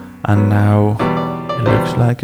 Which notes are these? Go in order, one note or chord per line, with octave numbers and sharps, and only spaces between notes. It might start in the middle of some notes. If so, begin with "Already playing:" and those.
Already playing: F#2 B3
F#2 F#3 B3
E2 B2 G3 D5
D5
D5
E2 B2 G3 C5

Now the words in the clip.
and now it looks like